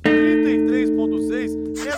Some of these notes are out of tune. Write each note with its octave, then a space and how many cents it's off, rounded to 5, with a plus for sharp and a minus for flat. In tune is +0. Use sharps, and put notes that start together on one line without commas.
A3 +20 D#4 -30